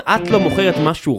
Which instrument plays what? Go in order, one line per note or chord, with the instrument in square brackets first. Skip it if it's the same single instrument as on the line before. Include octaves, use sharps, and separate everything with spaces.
[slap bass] F3
[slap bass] C3 E3 [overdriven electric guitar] D5
[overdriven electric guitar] B3 A4